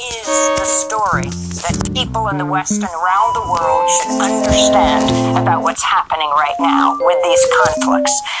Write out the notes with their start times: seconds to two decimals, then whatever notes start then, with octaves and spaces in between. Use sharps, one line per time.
0.25 D#4 C#5
1.13 E1 B1 F3
1.26 F2
1.69 D2 G#2 D3 F#3
2.06 B1
2.31 D3
2.70 G#3
3.05 B5
3.60 C5 A5
4.05 A3 C4
4.40 D#5
5.09 A#2
6.43 F5
6.59 C#4
6.75 D6
7.00 C5
7.14 C5
7.47 B4
7.60 D#5
7.77 C4
7.89 D5
8.05 G#5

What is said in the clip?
is the story that people in the West and around the world should understand about what's happening right now with these conflicts